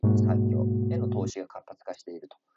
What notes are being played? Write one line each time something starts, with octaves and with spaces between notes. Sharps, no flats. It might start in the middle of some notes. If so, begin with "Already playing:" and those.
G#2 B2 G#3 A#3 F#4